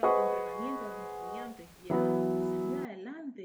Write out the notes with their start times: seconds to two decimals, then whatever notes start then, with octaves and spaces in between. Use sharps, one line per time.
0.03 G#4 B4 C5 D#5 F#5 C#6
1.90 E3 F#3 B3